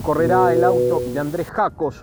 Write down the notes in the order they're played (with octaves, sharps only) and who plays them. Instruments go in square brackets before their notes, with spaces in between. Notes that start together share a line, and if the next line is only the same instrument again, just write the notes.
[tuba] B2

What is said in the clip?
correrá el auto de Andrés Jacos,